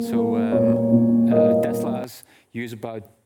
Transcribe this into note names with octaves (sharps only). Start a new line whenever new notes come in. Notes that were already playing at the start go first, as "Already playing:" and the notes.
Already playing: A#3
A#3
A#2 C#5
A#2
A#3 D#5
A#3